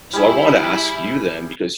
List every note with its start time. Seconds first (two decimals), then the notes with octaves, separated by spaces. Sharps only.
0.13 G3 E4 G#4